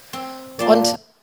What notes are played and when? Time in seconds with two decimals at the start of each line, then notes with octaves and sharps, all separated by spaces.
0.13 C4
0.59 A#2 D5 A5 C6